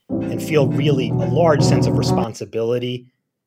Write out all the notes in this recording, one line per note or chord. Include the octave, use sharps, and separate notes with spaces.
A1 A2 G3 C4
E1 E2 D3 A3 E4
E2 B2 F#3
E1 D2 C3 F#3
F#3